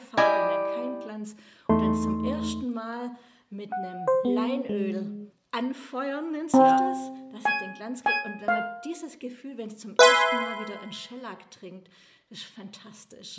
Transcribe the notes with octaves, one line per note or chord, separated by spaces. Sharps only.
G3 E4 D5 D#5 G#5
E2 A3 D#4 C6
F#5
C5
B3
G#3
C4
G#5
G#5
F5
B4 E5 G#5 C6